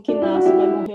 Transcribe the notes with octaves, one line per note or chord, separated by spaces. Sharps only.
D4
E4
F#4
E4 G4